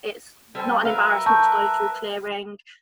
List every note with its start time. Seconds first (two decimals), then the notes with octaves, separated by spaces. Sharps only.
0.55 G3 C4 A4 G#5
0.85 F#3 A#4 B4 E5 F5
1.26 A5 C#6 G6